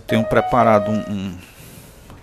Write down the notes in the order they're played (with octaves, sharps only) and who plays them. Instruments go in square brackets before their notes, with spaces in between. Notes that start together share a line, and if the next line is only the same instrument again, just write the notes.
[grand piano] D#5
D#5
F#5
D#5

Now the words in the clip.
tenho preparado um, um,